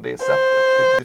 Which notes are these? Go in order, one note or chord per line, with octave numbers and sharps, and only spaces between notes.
C5